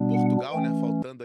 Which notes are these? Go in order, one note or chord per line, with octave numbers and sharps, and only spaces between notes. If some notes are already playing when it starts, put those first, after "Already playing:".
Already playing: B2 G3 B3 D4
F#5
E3 A3 C#4 G5